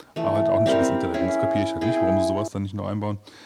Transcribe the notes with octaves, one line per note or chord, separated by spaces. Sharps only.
E3 A3
G3 C4 G4 A#4
C#4 E4 G#4
E4 G#4 G5